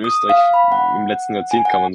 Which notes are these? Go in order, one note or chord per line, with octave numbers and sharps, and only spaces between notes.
D#6
F5
B5
F#5
G#5
F#5